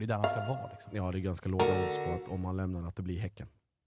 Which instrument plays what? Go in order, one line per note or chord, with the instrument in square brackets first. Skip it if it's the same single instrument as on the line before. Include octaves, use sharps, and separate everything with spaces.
[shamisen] F5
[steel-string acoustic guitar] D3 F#4 [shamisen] A#4